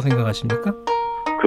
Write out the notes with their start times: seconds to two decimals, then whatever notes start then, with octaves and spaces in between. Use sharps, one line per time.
0.10 A#3
0.50 A#3
0.87 A#4
1.26 D#4